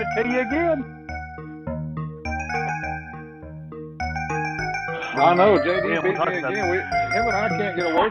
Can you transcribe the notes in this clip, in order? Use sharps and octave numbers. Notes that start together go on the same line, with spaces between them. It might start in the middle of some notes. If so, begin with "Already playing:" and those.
Already playing: D#2 F5
F#5
D#3
G5
D#2 F#5
D#3
D#2 F#5
D#3
D#2
D#3
D#2 G5
G#5
F#5
D#3 G5
G#5
D#2 G5
D#3
D#2
D#3
D#2 F#5
G5
D#3 G#5
G5
G#1 F#5
G5
E3
G5
C#3 F5
E5
F#2
D5
D5
G#1 D#5
G#5
E3
G5
C#3 G5
G5
F#2 F#5
A1 F5
F5
A1
F#5
E3 F#5
F5